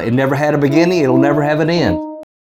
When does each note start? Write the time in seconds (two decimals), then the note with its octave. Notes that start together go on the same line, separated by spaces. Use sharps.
0.69 E4
1.05 E4
1.75 D#4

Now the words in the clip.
It never had a beginning, it'll never have an end.